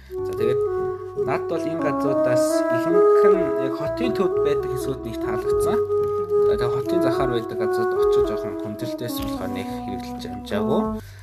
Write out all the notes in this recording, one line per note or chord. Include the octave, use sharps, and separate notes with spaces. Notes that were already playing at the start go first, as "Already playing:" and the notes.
F#4
G#4
F#4
G#4
F#4
E4
C#4
D#4
E4
G#4
E4
E4
F#4
G#4
F#4
E4
E4
F#4
G#4
G#4
G#4
G#4
E4
F#4
F#4
G#4
E4
E4
D#4
D#4
C#4
B3
A3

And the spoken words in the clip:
За тэгээд над бол энэ газруудаас ихэнх нь яг хотын төвд байдаг хэсгүүд нэг таалагдсан. Тэгээ хотын захаар байдаг газарт очиж жоохон хүндрэлтэйс болохоор нэг хэрэглэж амжаагүй.